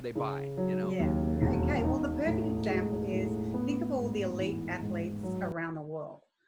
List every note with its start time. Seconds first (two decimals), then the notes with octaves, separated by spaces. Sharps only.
0.15 C#3
0.57 F#3
1.00 D#2
1.42 E1
1.84 D#4
2.27 A2
2.69 G#3
3.12 A2
3.54 B3
3.96 G#2
4.39 E3
4.81 G#2
5.23 F#3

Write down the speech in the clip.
they buy, you know? Yeah. Okay. Well, the perfect example is think of all the elite athletes around the world